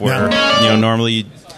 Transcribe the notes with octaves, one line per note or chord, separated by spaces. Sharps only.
G#3 A#3
C#4
D5
G3 A3